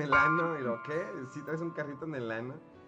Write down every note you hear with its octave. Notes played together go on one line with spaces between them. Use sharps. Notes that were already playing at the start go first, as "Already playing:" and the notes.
C6 D6 F6 C#7